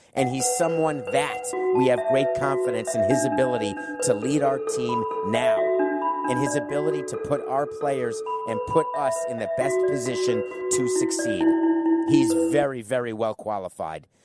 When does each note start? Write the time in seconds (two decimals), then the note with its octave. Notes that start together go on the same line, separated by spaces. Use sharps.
0.18 F#5
0.40 B4
0.63 B4
0.85 B4
1.07 B4
1.30 F#5
1.53 F#4
1.75 A5
1.98 E5
2.19 B4
2.42 F#4
2.65 B4
2.87 E5
3.10 D4
3.32 D4
3.55 B4
3.77 D4
4.00 B4
4.23 A4
4.45 A4
4.67 A4
4.89 B5
5.11 A4
5.35 E5
5.57 F#4
5.79 D4
6.02 B5
6.24 D4
6.46 D5
6.69 F#4
6.91 A4
7.14 A4
7.36 A4
7.59 A4
7.81 A4
8.04 A4
8.26 B5
8.48 B4
8.71 B5
8.94 E5
9.16 B4
9.38 E5
9.61 F#4
9.83 D5
10.06 F#4
10.28 B4
10.51 F#4
10.73 F#4
10.96 E4
11.19 D5
11.41 E4
11.63 E4
11.86 E4
12.08 E4
12.30 B4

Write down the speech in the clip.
And he's someone that we have great confidence in his ability to lead our team now and his ability to put our players and put us in the best position to succeed. He's very, very well qualified.